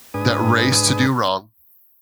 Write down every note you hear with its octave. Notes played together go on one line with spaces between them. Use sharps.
G#2 D4 B4 G#5 D#6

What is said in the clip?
that race to do wrong,